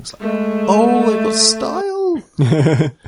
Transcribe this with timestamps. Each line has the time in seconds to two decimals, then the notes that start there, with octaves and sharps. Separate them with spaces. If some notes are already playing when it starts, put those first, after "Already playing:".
0.20 G#3 A3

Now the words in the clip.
It's like, oh, they've got style.